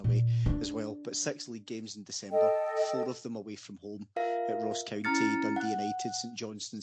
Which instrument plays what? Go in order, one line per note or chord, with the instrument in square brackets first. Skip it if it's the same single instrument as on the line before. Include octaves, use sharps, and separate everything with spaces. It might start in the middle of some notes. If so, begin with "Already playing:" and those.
[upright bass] A#2
D4
[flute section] A4 D#5 G5
[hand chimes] F4 A#4 E5 F5 A#6
C#4 E4 A#5 F6 A6 C#7
F#5 F#6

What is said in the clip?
away as well, but six league games in December, four of them away from home at Ross County, Dundee United, St Johnstone,